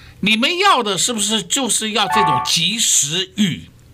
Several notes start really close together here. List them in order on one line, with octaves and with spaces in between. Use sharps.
F#5 A5 C#6 D6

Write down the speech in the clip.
你们要的是不是就是要这种及时雨？